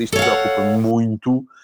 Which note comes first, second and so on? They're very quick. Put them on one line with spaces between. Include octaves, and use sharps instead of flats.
A4 C#5 F5 F#5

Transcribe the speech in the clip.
Isto preocupa-me muito